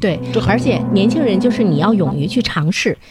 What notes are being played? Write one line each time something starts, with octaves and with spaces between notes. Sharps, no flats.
B2 F#3 G#3 A3 B3 C4